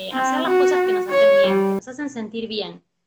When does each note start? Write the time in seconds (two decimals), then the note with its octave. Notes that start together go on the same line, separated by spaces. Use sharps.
0.12 C4
0.47 F#4
1.11 C#5
1.47 G3